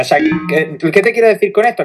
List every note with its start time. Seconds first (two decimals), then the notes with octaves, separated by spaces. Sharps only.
0.19 D#4
0.25 E4
0.32 F3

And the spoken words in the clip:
O sea, ¿qué, qué te quiero decir con esto?